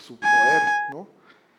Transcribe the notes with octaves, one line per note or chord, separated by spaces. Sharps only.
G#5